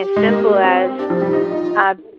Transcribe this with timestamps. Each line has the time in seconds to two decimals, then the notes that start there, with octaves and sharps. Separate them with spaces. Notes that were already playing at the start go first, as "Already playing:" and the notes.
Already playing: G4
0.16 G#3
0.28 A#3
0.63 C4
0.98 D4 G4
1.10 F3
1.16 G4
1.22 G3 D#4
1.33 D#4 F4
1.52 D#4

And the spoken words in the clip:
as simple as uh,